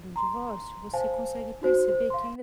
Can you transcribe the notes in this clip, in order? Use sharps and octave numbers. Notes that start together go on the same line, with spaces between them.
A#5 C6
C5 F5 G#5 A5
D#4 F#4 C5
C5
F5 C6